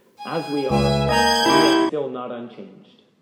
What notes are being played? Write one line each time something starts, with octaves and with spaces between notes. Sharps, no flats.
G#5
C#2 B4 E5 G#5
A#3 D#5 G#5 A#5 G6 G#6
E4 G4